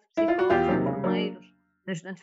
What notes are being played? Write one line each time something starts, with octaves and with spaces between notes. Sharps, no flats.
E4
F4
F#4
E2 F4 G4
C3 D#3 F#3 A#3
C#3
F#3 A#3 D4